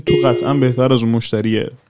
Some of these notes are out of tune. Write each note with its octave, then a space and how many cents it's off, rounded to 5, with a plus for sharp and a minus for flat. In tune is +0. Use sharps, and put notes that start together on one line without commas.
F4 +20 G#4 +0